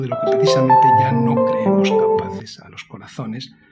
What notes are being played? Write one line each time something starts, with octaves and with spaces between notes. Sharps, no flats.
E5
G4
C5
A5
A2
A#3
C5
G3
A4
F#2